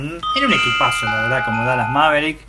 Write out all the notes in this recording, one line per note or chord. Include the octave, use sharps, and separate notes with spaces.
D#6 G7
F6 C7 D7 E7 F#7
G#5 F#6
A5 D#7